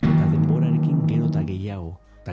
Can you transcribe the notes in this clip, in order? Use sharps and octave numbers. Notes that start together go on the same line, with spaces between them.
D#3 E3 F#3 A#3